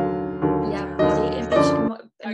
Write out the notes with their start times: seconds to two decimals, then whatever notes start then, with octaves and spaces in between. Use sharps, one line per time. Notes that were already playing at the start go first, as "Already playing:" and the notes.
Already playing: D#2 D3 F#3 F5
0.42 D#2 D3 F#3
0.99 D#2 D3 F#3 D#5
1.52 D#5
1.56 F#2 D3 F3 D5